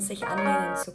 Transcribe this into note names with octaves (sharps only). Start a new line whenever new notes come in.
A#4
D#4
C#5
C#4